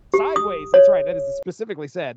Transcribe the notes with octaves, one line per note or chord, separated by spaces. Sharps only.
G4
D#6
C#5